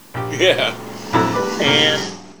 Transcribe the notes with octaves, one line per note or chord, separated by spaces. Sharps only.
A#1 G4
A#1 F2 F#3 E4 A4 A#5
G3 B4 D6
C2 A#3